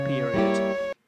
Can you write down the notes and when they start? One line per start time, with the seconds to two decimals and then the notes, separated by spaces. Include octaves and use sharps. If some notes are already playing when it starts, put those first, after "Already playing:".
Already playing: C#3 C#5
0.34 G3 A#3 E4 G4